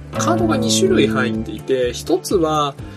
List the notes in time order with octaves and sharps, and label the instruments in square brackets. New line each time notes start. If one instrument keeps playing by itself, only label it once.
[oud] E2 A2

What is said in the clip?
カードが2種類入っていて、1つは、